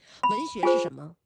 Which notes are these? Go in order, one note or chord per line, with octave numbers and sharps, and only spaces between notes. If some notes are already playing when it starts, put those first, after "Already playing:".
B5
F4 G#4 C5 G#5